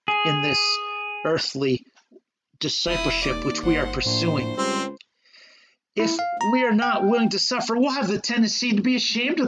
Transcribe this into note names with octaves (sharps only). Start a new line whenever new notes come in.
G#4
E1 E4 D#6
D#2 D5
G1 C5 F#5
A#1 A2 C5
C#2 G3 C4
E4
F5
A#5
G5